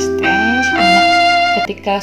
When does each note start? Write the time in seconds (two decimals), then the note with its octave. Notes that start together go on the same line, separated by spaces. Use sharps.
0.23 G5
0.78 F5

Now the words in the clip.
strange mana ketika